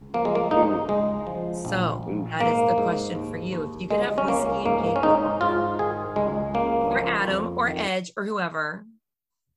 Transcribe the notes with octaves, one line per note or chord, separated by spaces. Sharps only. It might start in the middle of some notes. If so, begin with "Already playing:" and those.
Already playing: C#2
F3 A#3
G#3
A#3
G#2 D#4
C#2 G#3
F3
A#1
A#1
G#2 A#3
G#2
D#2
D#2
C#2 G#3
C#4
C#2 A#3
G#2 A#3
C#4
G#2 D#4
G#2 F4
D#3 G#4
C#2 G#3
C#3 A#3
F3
F2
D#3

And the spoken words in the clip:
ooh, So Oof. that is the question for you. If you could have whiskey and cake with Bono or oh, Adam or Edge or whoever,